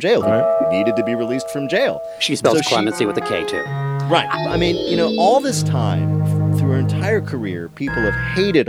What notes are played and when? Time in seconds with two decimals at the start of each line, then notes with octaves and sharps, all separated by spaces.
0.21 A#4 C#5 E5 G#5 D6 E6
2.56 F#5
2.91 F3
3.21 G#4
3.53 A#6
3.66 C#3
4.10 G#5
4.33 D#3 D4 F4 E5 A5
4.51 G#1 A2 G#4 A#4 D#5
4.63 D#4 F4 G4 G#4 B4 C#5
4.87 A3 C#4 D4 E4 A4 B4
5.47 G#2 D#3
7.87 B1 E3 D#4 A#4 C5 G#6